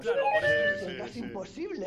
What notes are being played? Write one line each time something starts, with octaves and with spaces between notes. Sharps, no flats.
A#4
C#5
G#5
D#5
D5